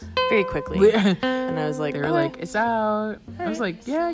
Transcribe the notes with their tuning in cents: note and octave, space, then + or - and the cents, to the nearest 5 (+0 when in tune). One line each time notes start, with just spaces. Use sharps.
C5 -40
C4 -30